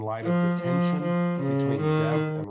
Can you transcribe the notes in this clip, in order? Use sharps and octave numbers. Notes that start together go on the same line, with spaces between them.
F3
F3
F3
C#3
D#3